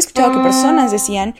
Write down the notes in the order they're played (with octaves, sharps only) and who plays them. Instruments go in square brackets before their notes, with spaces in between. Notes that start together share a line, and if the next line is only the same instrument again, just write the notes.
[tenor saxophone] C4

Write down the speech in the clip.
escuchado que personas decían